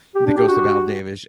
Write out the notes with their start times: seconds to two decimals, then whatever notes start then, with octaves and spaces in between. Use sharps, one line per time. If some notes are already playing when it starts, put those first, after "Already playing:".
0.15 G4
0.26 D4
0.37 G4
0.48 F#4